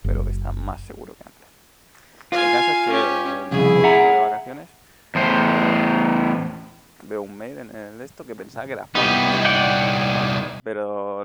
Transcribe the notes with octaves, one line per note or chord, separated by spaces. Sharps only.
F#1
F4 F5 G#5
C#4 G4
C2 F2 C#3 E4 G#4
E5 F#5 A#5
E2 A2 C5
C2 B3 D#4 G4
D5 F#5 G5